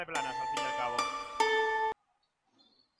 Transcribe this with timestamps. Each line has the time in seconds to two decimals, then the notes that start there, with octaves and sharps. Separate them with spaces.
0.15 A5
0.57 D5
0.98 D6
1.40 A4